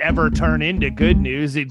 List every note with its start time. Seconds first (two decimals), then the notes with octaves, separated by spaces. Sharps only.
0.09 C4
0.20 A#3
0.32 G#3
0.44 A#3
0.77 G#3
1.01 G#3
1.10 G3